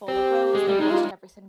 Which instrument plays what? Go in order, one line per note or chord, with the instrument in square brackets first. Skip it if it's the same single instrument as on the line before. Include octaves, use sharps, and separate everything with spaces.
[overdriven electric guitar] C4 [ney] G4
[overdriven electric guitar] G#3
G3
[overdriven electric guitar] G#3 [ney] D#4
[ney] F4